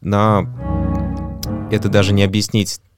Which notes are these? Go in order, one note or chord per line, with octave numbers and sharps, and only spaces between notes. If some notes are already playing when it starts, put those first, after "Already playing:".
B2
C2 F#2 D#3 E3 A3 C#4
G#1 D2 G#2 C3 A3
G1 G#2 D3 C#4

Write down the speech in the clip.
на... Это даже не объяснить